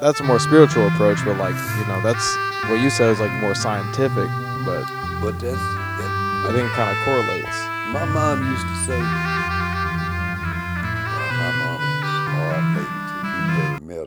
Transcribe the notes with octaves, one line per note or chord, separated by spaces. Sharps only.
A4
D3 G4
E4
E3 F4
D4
C3 E4
D4
C3 E4
E4
A2 F4
F4
G4
G4
A2 F4
E4
A2 F4
C3
C3
A2 G4
A4
G4
B2
B2
B2
C3
F2
F2
G2 G4
E4
G2 G4
G2
A2 A4
B4
A4
E4
G2 D4
C3
B2
A2
G2
F2 E4
E2 F4
G4
F4
G4
F2 F4
G4
F4
G4
E2 F4
G4
F2
F4
G2
F2
F4
E2 E4
F2 F4
D4
A2 E4
E4
G4
C5
B2 B4
C3
D3 B4
G4
D3 F4
E3 E4
G3 D4
G3 E4
E3
F4
D3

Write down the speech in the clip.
that's a more spiritual approach. But like, you know, that's what you said was like more scientific. But but that's that, I think it kind of correlates. my mom used to say well my mom was a smart lady too he never met